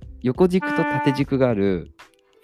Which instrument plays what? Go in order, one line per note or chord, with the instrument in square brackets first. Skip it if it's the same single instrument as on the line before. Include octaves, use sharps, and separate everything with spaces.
[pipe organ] D4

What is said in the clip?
横軸と縦軸がある